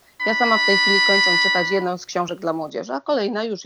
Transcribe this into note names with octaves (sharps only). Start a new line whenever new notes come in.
D4 B5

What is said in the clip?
Ja sama w tej chwili kończę czytać jedną z książek dla młodzieży, a kolejna już